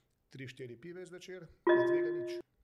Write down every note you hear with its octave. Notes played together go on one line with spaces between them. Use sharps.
F4 D#5